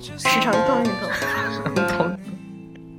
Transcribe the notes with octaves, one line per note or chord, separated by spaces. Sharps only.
C4
F3
D5
C#3
F3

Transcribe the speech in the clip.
时常动一动。通。